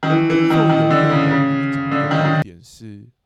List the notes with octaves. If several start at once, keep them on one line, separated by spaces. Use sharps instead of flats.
D#3
E3
E3
D#3
D#3
D3
C#3
C#3
D3
D#3
D#3